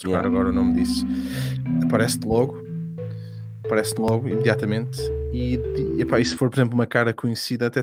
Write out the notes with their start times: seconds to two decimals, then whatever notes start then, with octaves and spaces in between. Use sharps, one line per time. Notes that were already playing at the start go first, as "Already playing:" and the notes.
0.23 B3
0.33 D2 C4
0.55 B3
0.65 G3
0.78 C4
0.99 G3 C4
1.32 C3
1.66 E3 B3
1.83 C4
1.99 A2
2.32 A2 A4
2.65 E3
2.98 A2 B4
3.32 A2
3.65 A2 A4
3.98 A2
4.31 C3 A4
4.65 C3
4.97 D2 A4
5.30 D2
5.40 B4
5.53 A4
5.64 D3 G4
5.86 E4
5.98 E2 C4
6.08 B3